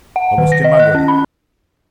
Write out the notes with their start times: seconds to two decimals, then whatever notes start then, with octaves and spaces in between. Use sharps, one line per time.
0.16 F#5
0.38 D#3
0.52 A#6
0.64 D#5
0.80 F#6
0.95 C#4
1.08 B5